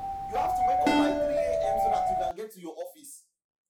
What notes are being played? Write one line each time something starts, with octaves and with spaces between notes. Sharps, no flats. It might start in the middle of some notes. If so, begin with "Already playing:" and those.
Already playing: G5
F#5
F#5
D5
D4 E5
D5
D5
E5
E5
G5
G5
F#5
E5